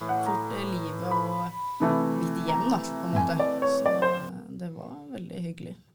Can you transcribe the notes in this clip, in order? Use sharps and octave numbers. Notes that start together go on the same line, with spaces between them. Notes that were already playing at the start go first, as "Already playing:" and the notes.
Already playing: A2 E3
F#5
A#5
B5
C3 E3 A3
A#5
G#5
D5
C#5
D5
C5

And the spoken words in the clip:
fort eh, livet og mitt hjem, da, på en måte. Så eh, det var veldig hyggelig